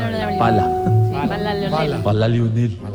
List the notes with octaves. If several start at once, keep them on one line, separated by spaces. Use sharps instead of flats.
F#4 F#5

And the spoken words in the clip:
Pala. Sí, para la Leonel. Para la Leonel.